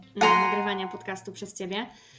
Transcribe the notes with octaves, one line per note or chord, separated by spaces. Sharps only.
F#5 G#5 A#5 C6